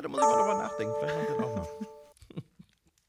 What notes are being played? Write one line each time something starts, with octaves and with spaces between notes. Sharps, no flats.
A4 D5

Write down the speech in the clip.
da muss ich mal drüber nachdenken. Vielleicht mache ich das auch mal.